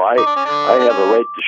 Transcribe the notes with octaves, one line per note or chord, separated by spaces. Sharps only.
D#4 D6
D4
C#4
D3 D4
D4
C#4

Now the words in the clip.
I I have a right to